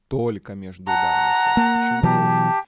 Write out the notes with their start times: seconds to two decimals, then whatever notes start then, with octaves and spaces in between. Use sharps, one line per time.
0.88 F#5 A5 A#5
1.57 A#3
2.03 B2 E3 F#3 G4 A5